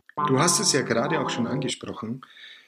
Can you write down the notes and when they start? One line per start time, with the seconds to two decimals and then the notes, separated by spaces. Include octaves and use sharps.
0.18 D3 G3
0.38 F4
0.58 F4
0.78 G3
0.98 E3 G3
1.07 F3
1.15 E3 C4
1.39 B2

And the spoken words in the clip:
Du hast es ja gerade auch schon angesprochen.